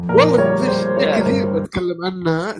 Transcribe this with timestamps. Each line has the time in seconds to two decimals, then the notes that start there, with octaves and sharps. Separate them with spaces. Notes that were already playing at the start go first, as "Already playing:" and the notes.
Already playing: F2
0.09 A#2 A#4
0.38 G3 C#5
0.68 G3 C5
0.96 G3 C#5
1.21 A#4
1.26 G2 C5